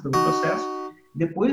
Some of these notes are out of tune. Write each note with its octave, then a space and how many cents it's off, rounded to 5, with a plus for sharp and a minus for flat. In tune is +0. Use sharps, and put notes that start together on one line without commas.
D#4 -25 F#4 +10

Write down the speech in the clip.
pelo processo, depois